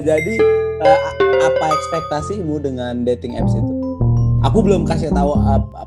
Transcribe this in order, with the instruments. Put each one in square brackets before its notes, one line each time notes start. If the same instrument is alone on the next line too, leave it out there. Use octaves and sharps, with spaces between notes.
[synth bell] C7
A4
C#5
G4
C5
C#5
D#6
D#6
[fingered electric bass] A1 A#2 D#3 G3
C4
D1 A#2
F1 D3 G3 A#3
A#1 F#3 D4
C#2 G#2 C#3 G#3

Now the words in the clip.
jadi a- apa ekspektasimu dengan dating apps itu aku belum kasih tahu ap-